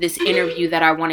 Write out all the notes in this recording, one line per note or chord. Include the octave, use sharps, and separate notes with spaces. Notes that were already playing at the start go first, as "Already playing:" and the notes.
F4
G#4
B4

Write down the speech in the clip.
this interview that I want